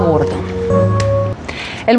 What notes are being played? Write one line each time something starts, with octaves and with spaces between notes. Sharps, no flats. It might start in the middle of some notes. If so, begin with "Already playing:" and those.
Already playing: F#2 F#3 A#4
G#2 F#3 C#5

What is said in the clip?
bordo. El